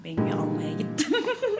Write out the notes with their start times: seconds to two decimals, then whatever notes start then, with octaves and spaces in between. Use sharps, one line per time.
0.17 A#2 D3 E3 G3 G#3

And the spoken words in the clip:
Bengü'yü almaya gittim.